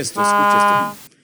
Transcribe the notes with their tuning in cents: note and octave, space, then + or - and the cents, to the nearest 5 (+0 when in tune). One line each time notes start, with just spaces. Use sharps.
G#3 -30